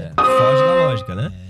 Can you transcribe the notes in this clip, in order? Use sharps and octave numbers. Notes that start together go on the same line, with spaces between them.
C4 D#6